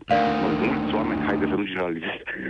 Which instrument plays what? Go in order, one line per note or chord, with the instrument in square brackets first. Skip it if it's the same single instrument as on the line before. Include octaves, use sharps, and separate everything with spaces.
[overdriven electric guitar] D2 D#3 [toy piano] A#4 D5 F5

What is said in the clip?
mă rog, mulți oameni, haide să nu generalizez,